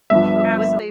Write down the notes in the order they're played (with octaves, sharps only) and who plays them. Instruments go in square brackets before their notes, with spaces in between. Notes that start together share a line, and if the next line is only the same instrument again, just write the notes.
[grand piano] G1 G2 F3 E5